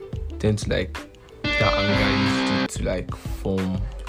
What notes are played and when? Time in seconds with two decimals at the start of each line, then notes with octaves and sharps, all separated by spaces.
1.45 D4
1.88 G3 C4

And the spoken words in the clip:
tend to like that anger used it to like form